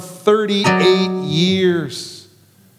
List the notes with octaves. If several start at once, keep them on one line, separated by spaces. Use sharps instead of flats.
F#3 D5 D#5 A#5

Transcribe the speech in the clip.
38 years.